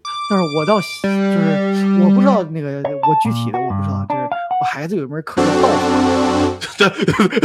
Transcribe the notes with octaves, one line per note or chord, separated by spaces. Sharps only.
D6
G3
C#5
A5
A#2
F#4
G2
D4
F5
F#5
F#2 C4 D4 F#4 A4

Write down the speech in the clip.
但是我倒就是我不知道那个我具体的我不知道，就是我孩子有一门课叫道法，这